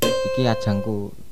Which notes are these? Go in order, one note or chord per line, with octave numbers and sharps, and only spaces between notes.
C5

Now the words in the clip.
iki ajangku